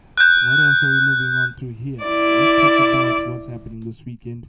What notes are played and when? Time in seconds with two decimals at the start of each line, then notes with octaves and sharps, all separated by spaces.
0.18 F#6 G6
2.03 E4 D5